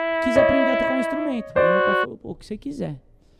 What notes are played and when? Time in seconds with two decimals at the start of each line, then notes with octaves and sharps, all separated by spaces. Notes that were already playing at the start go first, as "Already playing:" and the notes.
Already playing: E4
0.36 C#5 D#5
1.56 F#4 C5 D5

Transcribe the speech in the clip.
quis aprender a tocar um instrumento. E aí meu pai falou, pô, o que você quiser.